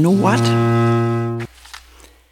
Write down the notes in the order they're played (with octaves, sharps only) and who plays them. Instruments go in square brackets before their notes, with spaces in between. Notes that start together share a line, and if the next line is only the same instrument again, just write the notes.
[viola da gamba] A#2